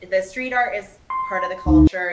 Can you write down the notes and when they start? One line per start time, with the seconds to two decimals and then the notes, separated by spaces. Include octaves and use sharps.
1.10 C6
1.66 D2 D#4